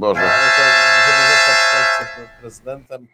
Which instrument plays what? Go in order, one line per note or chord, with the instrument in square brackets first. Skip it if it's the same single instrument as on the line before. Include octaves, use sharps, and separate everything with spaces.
[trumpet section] C5 C#5 E5 F5 G#5 A5